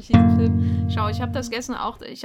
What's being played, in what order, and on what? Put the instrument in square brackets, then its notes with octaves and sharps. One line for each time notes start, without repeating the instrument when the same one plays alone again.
[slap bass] F#2 A2 D3 [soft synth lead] A#3